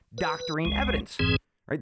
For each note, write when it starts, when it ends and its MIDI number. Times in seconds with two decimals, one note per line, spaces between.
0.18 0.53 71
0.65 1.00 30
0.65 1.00 37
0.65 1.00 56
1.19 1.36 31
1.19 1.36 41
1.19 1.36 44
1.19 1.36 52
1.19 1.36 60
1.19 1.36 68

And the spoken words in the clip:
doctoring evidence. Right?